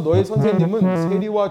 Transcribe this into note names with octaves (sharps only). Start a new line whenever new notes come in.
G#2
C#3
G#3
F#3
E3
F#3
E3
F#3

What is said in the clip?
너의 선생님은 세리와